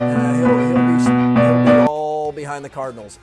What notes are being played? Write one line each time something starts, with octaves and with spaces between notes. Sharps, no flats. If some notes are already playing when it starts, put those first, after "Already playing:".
Already playing: B2 D5
B2
B2 B4
B2
B2
B2 D5
B2 D5